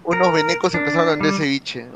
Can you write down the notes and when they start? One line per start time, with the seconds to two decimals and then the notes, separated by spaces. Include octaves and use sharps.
0.13 A#4
0.74 D4
1.21 G3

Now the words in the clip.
unos venecos empezaron a vender ceviche.